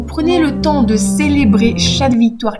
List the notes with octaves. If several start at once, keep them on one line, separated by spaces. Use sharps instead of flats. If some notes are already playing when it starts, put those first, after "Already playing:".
Already playing: D2 C#3
C4
C#2 C3 G3
F1 E2 C3
G3
F1 E2 B2 F3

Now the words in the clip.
prenez le temps de célébrer chaque victoire.